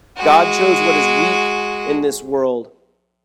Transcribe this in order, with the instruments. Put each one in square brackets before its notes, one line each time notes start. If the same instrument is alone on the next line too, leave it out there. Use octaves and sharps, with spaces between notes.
[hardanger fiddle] G#3 F#4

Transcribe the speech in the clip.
God chose what is weak in this world